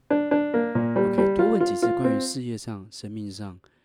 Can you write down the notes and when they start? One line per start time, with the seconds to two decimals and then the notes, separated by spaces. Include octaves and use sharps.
0.10 D4
0.31 D4
0.54 A#3
0.75 A#2
0.96 G3
1.18 G3
1.39 F4
1.60 F4
1.82 F4
2.04 C4